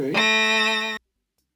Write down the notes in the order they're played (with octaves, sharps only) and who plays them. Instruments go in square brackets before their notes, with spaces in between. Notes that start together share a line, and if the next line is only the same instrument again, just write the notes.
[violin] A3 A#6